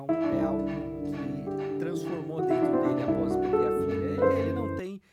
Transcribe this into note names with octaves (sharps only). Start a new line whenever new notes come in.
E3 E4
D4
C2
E4
D3
G2
D3
D3
D3 G4
D3
E3
E3
E3 F#4
E4
E3 D4
C4
C3 D4
C2 E4
G2 F#4
G2 A4
F#2
D3
B4
F#2 C5
E3